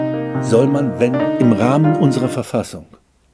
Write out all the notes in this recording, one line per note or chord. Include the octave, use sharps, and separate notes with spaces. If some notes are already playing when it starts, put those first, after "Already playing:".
Already playing: C3 D#4
A#3
C3
A#3
A#3
A#3
D4
D3 D#4
G3
D3
G3 F4
D3